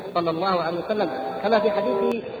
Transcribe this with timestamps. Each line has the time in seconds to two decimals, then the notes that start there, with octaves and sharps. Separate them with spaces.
0.96 C4 G#4 E5 G5
1.32 E6
1.48 D#5 B5
1.87 A#3 G4 A#4 D5 G5 B5